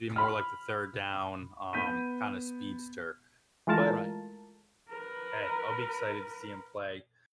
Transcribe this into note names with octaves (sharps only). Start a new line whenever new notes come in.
B5 F6
B3 G6 B6 D#7
E3 G#3 A3 F4 A#4 A5
A#4 B4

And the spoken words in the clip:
be more like the third down um, kind of speedster. But right. hey, I'll be excited to see him play.